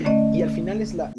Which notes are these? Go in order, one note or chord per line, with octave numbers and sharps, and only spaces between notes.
D3 A3 C#4 D5 D#5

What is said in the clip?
y al final es